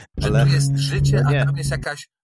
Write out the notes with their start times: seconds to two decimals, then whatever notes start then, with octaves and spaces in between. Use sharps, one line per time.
0.18 D3
0.30 C#3
0.98 C#3
1.65 B2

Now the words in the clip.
że Ale... tu jest życie, no a tam jest jakaś